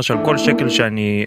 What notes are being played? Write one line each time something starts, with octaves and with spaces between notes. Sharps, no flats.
E3 A3 D4
A#3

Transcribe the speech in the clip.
שעל כל שקל שאני